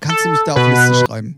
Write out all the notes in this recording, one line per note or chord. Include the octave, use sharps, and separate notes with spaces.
A4
B2 B4